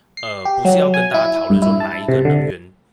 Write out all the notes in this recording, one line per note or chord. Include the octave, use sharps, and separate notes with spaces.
C7
G4
F#3
G#5
E4
G2
E4
A5
C3
D3